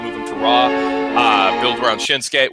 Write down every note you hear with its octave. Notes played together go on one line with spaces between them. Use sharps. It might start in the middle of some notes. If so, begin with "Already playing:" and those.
Already playing: D4 F4 A4
A3 C#4 F#4 A4 C#5
A#3 C#4 F4 G#4 D#5